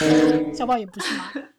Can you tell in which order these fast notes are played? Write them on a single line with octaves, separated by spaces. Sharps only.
D#3 D3 B3